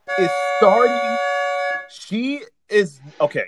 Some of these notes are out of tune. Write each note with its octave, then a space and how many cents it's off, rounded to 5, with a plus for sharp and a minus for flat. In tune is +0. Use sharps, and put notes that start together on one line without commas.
C#5 +35 F#5 -35